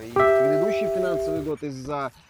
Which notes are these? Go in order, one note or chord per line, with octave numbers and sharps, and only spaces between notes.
G4 E5